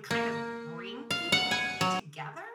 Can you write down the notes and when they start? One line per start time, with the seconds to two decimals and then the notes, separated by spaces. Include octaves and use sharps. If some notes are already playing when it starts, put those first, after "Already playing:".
0.11 A#3
1.11 F5
1.32 F#5
1.51 G#5
1.81 F#3